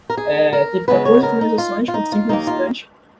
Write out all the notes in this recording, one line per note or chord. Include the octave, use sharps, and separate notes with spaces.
A#4
G#4
A#4
C#3 G#3 B3 B4
C#5
A#4
D#4
F4
F4
D#4
F4
D#2 D#3 A#3 D#4
F4